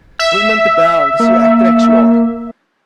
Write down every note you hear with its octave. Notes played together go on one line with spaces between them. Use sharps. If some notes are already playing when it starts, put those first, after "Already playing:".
E5
A#3